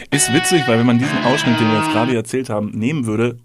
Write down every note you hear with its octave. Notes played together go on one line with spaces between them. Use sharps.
F#4
D2
E4
D#3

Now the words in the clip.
Ist witzig, weil wenn man diesen Ausschnitt, den wir jetzt gerade erzählt haben, nehmen würde